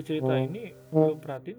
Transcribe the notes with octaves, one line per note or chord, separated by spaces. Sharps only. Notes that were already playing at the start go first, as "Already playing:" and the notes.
C3
D#3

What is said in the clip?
cerita ini lo perhatiin